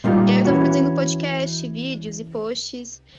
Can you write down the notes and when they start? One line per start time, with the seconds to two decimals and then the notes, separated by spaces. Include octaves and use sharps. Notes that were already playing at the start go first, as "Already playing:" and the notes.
0.04 A#2 G3 A#3 D#4 F4 G4
0.45 E3 C#4 F#4